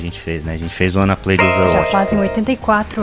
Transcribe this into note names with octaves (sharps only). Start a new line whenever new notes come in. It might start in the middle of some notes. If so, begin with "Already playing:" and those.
A#4 C5 D#5 E5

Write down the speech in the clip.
gente fez, né? A gente fez o Anaplay de Overwatch. Já fazem 84